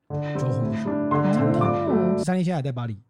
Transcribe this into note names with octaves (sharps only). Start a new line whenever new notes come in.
D3
G3 C4
A2
G3 D4
D3 C6
A3 C4
G2 D6
F#3 A3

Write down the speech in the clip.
酒侯布雄餐厅，这餐厅现在还在巴黎。